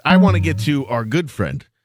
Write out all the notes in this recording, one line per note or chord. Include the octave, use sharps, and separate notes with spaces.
F#3
G2
F#2
G2
A2